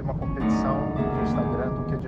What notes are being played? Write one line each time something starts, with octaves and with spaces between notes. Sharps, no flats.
C#4
F#2 D3 A3 C#4 D#4
F#3 A#3 G#4 E5 D6
D2 D#3 G4
D#3 B3 G#5 D6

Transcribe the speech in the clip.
uma competição de Instagram do que de